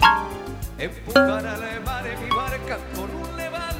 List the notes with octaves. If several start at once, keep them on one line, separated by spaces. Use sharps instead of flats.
A5 A#5 C6 C#6 F6 G#6
C4 C#5 F6
C#6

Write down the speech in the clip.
Empujar al mar en mi barca con un levante